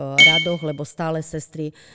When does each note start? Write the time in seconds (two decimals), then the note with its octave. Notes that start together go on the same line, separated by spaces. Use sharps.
0.18 C#7 G7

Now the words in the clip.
radoch, lebo stále sestry